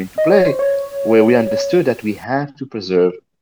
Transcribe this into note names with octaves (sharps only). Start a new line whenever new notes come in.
D#5
C#5
C5
C#5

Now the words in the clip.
into play, where we understood that we have to preserve